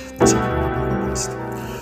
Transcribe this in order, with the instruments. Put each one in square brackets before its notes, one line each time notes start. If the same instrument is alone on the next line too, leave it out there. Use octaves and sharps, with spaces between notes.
[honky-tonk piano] B2 G3 A3 E4 F#4 G4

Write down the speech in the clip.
Das hat wunderbar gepasst.